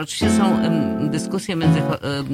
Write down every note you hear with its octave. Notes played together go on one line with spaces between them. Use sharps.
F#3 A3 C4 E4 A4
C#3 E3 A3 C#4 F#4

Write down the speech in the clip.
Oczywiście są dyskusje między,